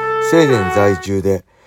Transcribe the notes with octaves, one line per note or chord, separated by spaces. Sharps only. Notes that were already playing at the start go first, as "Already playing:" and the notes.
Already playing: A4
F#4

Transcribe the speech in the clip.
スウェーデン在住で、